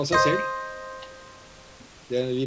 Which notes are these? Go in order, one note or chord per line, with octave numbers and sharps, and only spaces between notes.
C5 D#5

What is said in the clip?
av seg selv. Det, vi